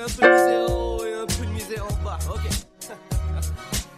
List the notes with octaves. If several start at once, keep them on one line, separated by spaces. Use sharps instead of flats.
F4 C5 D5 F#5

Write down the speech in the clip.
un peu de misère en haut et un peu de misère en bas. Ok.